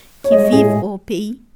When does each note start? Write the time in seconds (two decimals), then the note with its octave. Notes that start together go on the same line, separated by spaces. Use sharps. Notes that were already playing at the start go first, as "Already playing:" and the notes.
0.24 C#5
0.32 G#3 D#5
0.52 A2 G#4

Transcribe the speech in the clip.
qui vivent au pays,